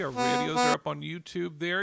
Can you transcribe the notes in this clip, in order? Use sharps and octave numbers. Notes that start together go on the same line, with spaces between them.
B3
B3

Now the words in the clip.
Our videos are up on YouTube there.